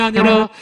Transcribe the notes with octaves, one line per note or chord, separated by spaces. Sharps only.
G3
A3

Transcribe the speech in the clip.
아니라